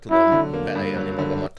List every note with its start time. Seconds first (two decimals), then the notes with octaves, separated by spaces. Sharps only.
0.11 F#3 E4
0.32 D3
0.53 A#3
0.75 G2
0.97 F#3
1.19 D3